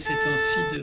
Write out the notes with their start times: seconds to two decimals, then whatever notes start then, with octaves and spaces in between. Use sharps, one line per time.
0.07 A4